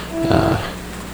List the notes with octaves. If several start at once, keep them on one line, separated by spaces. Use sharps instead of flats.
E4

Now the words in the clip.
uh,